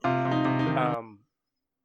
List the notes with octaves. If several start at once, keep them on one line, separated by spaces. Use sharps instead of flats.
C3 F4
C3
D#4
C3
D#4
D#3